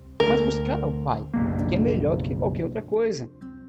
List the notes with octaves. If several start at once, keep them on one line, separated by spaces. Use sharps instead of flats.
D2 A#4
F#1 B1 A#3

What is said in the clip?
mas buscar ao Pai, que é melhor do que qualquer outra coisa.